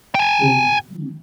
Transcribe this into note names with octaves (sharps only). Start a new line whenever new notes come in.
G5 G#5